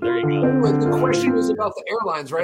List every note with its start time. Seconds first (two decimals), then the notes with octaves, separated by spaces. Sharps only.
0.02 F4
0.23 D3
0.43 C4
0.64 D3
0.86 F4
1.06 F4
1.27 C4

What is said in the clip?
There you go. Anyway, the question is about the airlines, right?